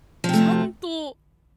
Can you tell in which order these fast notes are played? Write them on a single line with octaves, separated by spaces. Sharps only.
F3 C3 A3